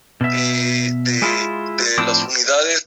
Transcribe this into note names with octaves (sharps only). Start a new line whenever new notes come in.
B2 E5
G#3 E4 F4
A2 F3 C4 D4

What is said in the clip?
de, de, las unidades